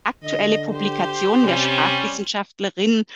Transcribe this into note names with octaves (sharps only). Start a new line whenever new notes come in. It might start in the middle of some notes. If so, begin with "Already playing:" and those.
D3 D#5
G4 C5
C3 G3 C#4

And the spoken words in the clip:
aktuelle Publikationen der Sprachwissenschaftlerin